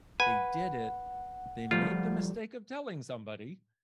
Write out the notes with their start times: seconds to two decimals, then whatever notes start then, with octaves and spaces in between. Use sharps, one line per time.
0.20 B4 F#5 G#5
1.71 F3 G3 A3 F4